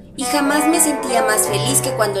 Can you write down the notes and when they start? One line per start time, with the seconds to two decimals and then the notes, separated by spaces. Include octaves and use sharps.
0.21 B3
0.45 G#3
0.57 B3
0.71 A3
0.97 F#2
1.09 C4
1.30 B2
1.45 D3
1.64 B2
1.85 C3
1.99 D#4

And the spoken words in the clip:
y jamás me sentía más feliz que cuando